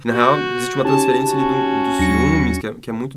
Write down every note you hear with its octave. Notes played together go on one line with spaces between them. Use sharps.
F#4 G6
C#4 D#4 G4 A5
C#4 F#4
D#2 F#3 D4 A#6 C#7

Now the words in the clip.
E, na real, existe uma transferência ali do, do ciúmes, que é, que é muito